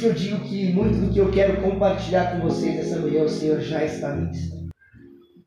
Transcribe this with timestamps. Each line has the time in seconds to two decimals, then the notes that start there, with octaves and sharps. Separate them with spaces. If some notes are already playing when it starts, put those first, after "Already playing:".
Already playing: C#3 F#3 B3
0.80 C2 A#2 F3 G#3
2.47 E3 G#3 C4 F4 G#4
4.15 F2 C3 E3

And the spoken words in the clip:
que eu digo que muito do que eu quero compartilhar com vocês essa manhã, o Senhor já está ministrando.